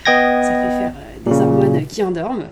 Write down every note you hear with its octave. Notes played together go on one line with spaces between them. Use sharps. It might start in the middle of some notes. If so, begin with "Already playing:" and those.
B3 D#5 G5 G#6 A#6
A#2 C#3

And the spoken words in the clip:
ça fait faire euh, des hormones qui endorment.